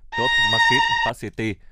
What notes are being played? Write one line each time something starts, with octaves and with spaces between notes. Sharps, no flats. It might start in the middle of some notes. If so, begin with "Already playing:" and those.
A#5